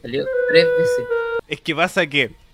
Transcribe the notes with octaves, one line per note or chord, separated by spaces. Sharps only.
C5
B4
A#4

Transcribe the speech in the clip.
Salió tres veces. Es que pasa que,